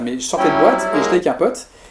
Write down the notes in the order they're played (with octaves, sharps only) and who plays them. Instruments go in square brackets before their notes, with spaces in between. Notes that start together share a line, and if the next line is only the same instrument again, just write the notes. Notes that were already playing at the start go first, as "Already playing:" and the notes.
[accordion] F#3 G3 E4 [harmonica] C#4 G5
[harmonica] G#3 A#3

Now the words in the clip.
Mais je sortais de boîte et j'étais avec un pote.